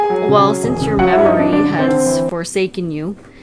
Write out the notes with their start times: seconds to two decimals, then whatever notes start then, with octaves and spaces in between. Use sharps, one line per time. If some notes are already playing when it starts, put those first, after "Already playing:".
Already playing: G#4 G#5
0.10 F#3
0.29 C#3
0.45 F#3
0.63 E1
0.81 C#3
0.99 F#3 F#4 F#5
1.12 G2 E4 E5
1.25 D#4 D#5
1.35 F#3 D4 D5
1.52 D3 D4 D5
1.70 D3
1.79 C4 C5
1.88 D3
2.06 E3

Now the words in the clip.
Well, since your memory has forsaken you,